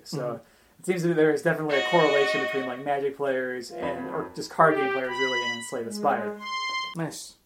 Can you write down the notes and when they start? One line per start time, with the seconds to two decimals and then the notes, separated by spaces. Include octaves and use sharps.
1.69 F#4 D#5
3.70 E3 F4
3.82 F2 B5
4.00 D#3 F3 F#3
4.14 F#2
4.59 G4
5.08 B5
5.83 G#3
6.39 C6